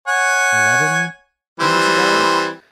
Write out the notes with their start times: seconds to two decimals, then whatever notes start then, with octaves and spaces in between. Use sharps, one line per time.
0.08 C#5 F#5 G#5
1.60 E3 G3 C4